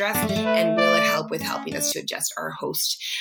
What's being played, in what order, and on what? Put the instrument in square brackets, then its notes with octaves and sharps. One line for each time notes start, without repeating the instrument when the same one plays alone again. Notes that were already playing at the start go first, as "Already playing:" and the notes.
[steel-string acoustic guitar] B3 [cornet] D4
[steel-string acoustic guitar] A3
G3
A3
[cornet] B4
D5
[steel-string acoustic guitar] C#4
D4